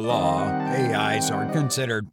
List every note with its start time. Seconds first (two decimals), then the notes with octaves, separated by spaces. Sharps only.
0.04 D5
0.10 D#3 G3 C4 D#5
0.38 F#5
0.60 A5
0.67 G5
0.96 G5
1.24 F#5
1.49 D#5
1.52 D5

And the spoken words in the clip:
law, AIs are considered